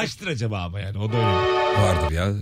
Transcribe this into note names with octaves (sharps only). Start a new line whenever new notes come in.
F#4 A4 D5 D#5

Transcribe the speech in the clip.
Kaçtır acaba ama yani o da önemli. Vardır ya.